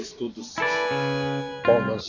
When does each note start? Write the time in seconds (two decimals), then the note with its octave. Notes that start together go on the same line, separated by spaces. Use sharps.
0.58 E4 A4 B4 D5 G#5
0.91 C#3
1.65 C2 F4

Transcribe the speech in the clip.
estudos? Bom, nós